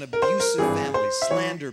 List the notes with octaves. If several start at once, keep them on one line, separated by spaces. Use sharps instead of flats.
A#4
C5
A#4
G#1 G2 E3 G#4
C5
E5
E3 C#5